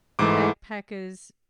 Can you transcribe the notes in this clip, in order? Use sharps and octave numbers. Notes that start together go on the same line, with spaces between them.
G#2 E3 A3 D6